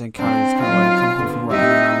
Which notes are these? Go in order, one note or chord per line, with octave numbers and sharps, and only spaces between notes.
C4 D4
F#3 C#4 D#4 F4
D3 B3
C4 D#4 E4 G4 E5